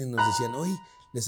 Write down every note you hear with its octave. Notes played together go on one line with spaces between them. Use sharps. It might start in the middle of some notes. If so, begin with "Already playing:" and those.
A#5 B5 F#6